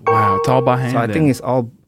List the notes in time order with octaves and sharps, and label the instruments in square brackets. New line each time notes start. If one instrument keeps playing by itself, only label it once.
[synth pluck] A#4 G5 C#6